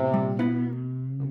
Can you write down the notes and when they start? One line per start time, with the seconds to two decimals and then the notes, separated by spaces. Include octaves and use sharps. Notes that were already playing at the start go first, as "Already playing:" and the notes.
Already playing: C3
0.14 G3
0.39 B3 E4